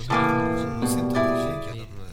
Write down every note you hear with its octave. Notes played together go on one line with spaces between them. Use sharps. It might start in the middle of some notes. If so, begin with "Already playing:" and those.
A2 E3 A#3 A4 G#5 D6
B2 G3
E4 G#4 D5